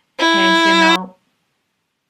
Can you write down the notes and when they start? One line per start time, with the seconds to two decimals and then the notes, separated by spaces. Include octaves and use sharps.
0.19 E4